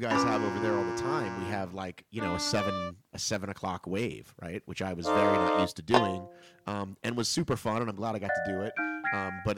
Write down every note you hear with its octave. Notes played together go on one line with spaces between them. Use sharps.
A#2 C#4 F4 B4 B5 D6
D4
D5
D#4 A4 C5 D5 D#5 F5
F3 F4
D5 D#5 F5 F#5 F#6 A6
D#4 F5 F6 G6 D7
G5 F6 G#6 A#6 C7 D7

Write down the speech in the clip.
guys have over there all the time, we have like, you know, a seven, a seven o'clock wave, right? Which I was very not used to doing um, and was super fun. And I'm glad I got to do it. Um, but